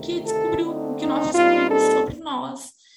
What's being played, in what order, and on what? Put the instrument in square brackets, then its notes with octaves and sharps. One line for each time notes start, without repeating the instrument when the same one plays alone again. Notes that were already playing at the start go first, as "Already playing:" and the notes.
Already playing: [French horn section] D2 C3 D#3 A3
A4
D3 A3 C4 D#4
D#4
A#2 G3 C4 D#4 F4
A4